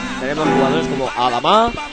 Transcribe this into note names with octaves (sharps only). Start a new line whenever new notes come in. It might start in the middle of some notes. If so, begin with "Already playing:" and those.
Already playing: C3 G3 B3
C3 E3 G3 B3